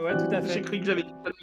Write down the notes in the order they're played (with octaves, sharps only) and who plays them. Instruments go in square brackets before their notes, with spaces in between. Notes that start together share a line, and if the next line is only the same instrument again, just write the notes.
[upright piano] E3 C4 F#4 G4 D5 F#6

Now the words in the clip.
Ouais, tout à J'ai fait. cru que j'avais dit